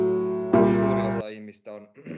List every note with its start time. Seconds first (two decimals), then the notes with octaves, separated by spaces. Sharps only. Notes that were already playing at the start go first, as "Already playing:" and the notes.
Already playing: A2 F#3
0.53 C2 A#2 G3